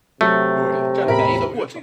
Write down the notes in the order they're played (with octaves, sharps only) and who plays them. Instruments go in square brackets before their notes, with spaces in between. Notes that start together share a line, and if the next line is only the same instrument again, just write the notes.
[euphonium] C3 [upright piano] F#3 [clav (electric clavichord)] A3
[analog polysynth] E2 A2 B5 [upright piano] E4 A#4